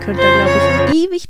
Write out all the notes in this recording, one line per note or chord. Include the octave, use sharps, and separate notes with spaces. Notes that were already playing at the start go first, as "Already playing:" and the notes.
Already playing: F2 C#3 F3
C5
C#5